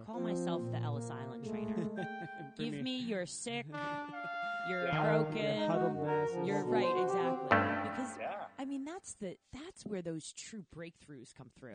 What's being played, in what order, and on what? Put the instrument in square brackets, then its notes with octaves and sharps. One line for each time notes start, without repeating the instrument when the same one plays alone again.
[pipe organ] F3 C4
A#2
A#3
G#3 A3
G5
[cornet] D4
F5
[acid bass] D#3
[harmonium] D#4
F#4
F#2
A#4
F3
D3
B2
C5
F#4
G4
C4
[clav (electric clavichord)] G2 A3 C#4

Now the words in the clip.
I call myself the Ellis Island trainer. Give me your sick, you're yeah. broken, your huddled masses. You're right, exactly. Because yeah. I mean that's the that's where those true breakthroughs come through.